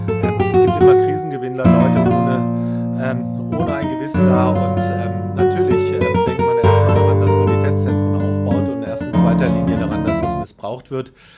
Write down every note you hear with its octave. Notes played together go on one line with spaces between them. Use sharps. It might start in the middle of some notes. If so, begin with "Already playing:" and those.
Already playing: G#2 F3
A4
G#4
G4
F#4
F4
F#4
A#2 F3 E4
D#4
E4
F#4
F4
E4
F4
E4
D#4
G2 D3 F#3 D4
D#4
F4
F4
F#4
A4
B4
A#4
A4
A#4
G2 D3 G3 A#4
A4
A#4
A#4
A4
D4
D4
C#4
C#4
D4
D2 C#3 F3 D#4
C#4
C#4
D4
D#4
E4
F4